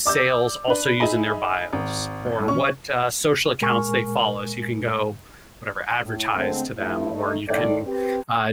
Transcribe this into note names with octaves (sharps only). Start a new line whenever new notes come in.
D5 D6 E6 G6
D4 B4
D#4 G#4 E5 G#5 B5
G#1
C#4 C#6
A#2 G#3 A#4 G#5 C#6 F6
A2
D3 G#3 A3 C4
G2 F3 A3 E4
A3 D#4
A2 D#3 A4 D5
C4 G4 B4